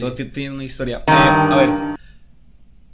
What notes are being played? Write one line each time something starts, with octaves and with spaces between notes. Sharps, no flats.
G2 D#3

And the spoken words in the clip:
todo ti- tiene una historia. Eh, a ver,